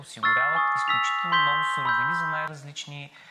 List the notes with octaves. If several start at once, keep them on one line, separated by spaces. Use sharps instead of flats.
C#6 E6 F6 A6 C7
G#5 C#6 D#6
E6 B6 F7
C6 G6 B6 G7
B5 E6 G6